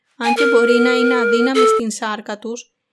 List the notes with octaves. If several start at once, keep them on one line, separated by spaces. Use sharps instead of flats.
G#5
A#4
A4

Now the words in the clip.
αν και μπορεί να είναι αδύναμοι στην σάρκα τους,